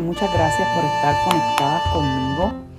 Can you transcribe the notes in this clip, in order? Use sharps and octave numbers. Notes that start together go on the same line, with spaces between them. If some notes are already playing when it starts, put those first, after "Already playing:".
D5 A5